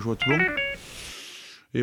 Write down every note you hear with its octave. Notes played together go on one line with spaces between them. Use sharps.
F5
E4
F#4
D4
C#5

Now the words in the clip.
jouer à Toulon et